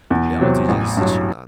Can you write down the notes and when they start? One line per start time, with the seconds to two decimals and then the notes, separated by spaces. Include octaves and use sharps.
0.10 E2
0.39 C3 F#3 C4
0.68 A1
0.97 G2 F#3